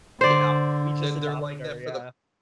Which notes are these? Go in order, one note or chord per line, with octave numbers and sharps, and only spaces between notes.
D3 C5 D5